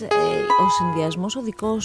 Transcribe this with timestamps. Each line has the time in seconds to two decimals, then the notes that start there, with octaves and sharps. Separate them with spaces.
0.11 G#4
0.50 B5